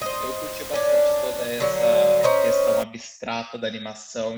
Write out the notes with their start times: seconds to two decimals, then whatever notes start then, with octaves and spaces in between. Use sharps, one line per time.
0.02 C5 D#5
0.73 C#4 D4
1.60 D3 F#3
2.23 C#4 C5 D#5 A#5